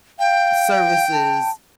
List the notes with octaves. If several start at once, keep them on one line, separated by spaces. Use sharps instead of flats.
F5 G5
A5